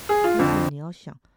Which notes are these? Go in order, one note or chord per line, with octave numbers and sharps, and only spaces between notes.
G#4
F4
F2 D3 F3